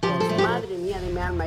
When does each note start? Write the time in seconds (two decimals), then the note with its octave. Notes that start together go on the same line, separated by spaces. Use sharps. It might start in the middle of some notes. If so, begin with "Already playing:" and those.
0.03 F3 G4
0.20 A4
0.29 A3
0.38 G4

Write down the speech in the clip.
Por favor. Madre mía de mi alma.